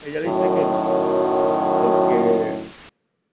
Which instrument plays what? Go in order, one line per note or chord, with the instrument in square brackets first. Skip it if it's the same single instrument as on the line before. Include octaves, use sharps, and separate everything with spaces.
[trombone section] F#2 A2 D#3 F#3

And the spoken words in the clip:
ella le dice que no, porque